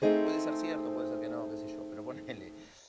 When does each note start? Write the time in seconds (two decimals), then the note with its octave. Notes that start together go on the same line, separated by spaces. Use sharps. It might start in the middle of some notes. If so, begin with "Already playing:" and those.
0.02 A3 C4 D#4 G#4 C5